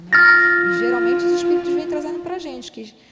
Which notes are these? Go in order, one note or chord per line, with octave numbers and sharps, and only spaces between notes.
F4 F6 A6 A#6